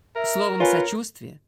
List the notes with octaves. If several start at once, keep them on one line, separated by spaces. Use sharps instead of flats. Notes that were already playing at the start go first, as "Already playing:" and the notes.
A#4 E5
F4 B4 C#5 G#5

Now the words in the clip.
Словом сочувствия?